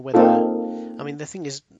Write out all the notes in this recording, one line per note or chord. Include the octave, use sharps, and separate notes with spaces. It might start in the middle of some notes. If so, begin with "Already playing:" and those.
A#3 C4 D#4 F4 A4